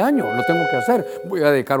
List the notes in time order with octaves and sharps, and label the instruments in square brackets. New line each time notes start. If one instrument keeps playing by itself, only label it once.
[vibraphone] G#4 B4 C5 [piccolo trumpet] F#5